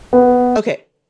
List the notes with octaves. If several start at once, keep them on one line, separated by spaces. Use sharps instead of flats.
B3